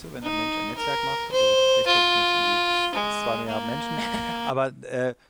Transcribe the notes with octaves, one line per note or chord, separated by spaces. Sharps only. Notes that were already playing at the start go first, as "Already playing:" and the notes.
D#4
A#4
C5
F4
G#3
A#3